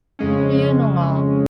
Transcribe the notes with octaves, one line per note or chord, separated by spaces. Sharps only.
F2 C#3 G#3 C#4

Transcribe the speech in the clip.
ていうのが